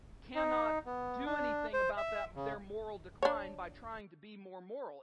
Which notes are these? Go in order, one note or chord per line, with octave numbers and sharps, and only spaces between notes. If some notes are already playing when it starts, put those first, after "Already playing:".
D#4
B3
D4
C5
E5
C#3
D4 C#5